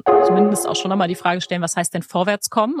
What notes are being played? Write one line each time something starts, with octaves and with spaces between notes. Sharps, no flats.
F4 G#4 C#5 F#5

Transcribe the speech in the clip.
zumindest auch schon nochmal die Frage stellen, was heißt denn vorwärts kommen?